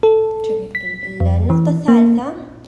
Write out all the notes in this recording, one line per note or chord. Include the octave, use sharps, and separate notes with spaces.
A4
B6
F2
E3
A#3